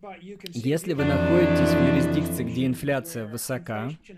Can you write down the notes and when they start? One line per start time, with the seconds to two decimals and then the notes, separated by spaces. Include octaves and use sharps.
0.99 F2 E3 F#3 D4 E4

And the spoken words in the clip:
если вы находитесь в юрисдикции, где инфляция высока,